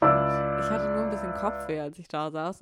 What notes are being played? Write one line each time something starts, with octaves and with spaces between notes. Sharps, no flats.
C#2 E4 D5 E6